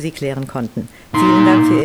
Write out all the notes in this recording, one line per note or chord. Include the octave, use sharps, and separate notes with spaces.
A#2 D#4 C6